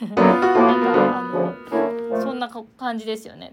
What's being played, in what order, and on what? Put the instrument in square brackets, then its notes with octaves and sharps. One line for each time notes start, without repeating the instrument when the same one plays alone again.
[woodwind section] F#2 D3 F#3 A#3 [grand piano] B3
[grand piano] F4
F#4
[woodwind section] A2 F3 A#3 [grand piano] F4
[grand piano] B3
A#3
[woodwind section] D2 D3 G3 A#3 [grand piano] B3
[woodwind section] D2 C#3 F3
[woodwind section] D3 F#3 A3 C#4 E4 [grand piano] A#3
[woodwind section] A#2 F3 A3